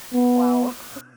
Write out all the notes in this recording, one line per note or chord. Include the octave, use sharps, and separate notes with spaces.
B3